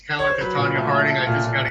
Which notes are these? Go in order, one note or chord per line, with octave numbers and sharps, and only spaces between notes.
C#5
C5
F#3 B4
A#2
A3
A3
A3
A#2
A#2